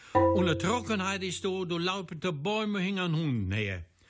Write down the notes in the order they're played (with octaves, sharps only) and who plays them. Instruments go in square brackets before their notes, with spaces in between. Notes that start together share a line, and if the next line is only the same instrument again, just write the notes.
[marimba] F#2 C5 B5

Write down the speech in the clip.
Und die Trockenheit ist da, du laufen die Bäume hingen Hund näher.